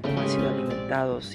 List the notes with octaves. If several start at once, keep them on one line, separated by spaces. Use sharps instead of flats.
C#3 A3 G5
G#3 C#4 G4 B4
C4
D5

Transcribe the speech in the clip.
¿Cómo han sido alimentados?